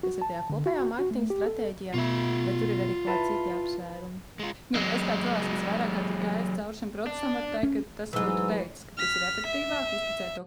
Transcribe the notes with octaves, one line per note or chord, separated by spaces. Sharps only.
F#4
A5
D3
F#4
F#4
A3
G4
A4
B2 A3 F4 E5
E4 B4 A5
G#3 F4
F#3 G#3
D4
C#4
G#2 E3 F#3 G#3 E6
F6 B6
E5